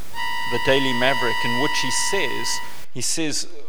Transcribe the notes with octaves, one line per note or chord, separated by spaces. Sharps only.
A#5 B5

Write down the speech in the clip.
the Daily Maverick in which he says, he says,